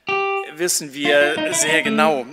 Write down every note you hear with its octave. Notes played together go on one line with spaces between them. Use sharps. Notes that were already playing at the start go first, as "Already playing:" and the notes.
G4
F4
F4
D#4
E4
D4
D#4
A3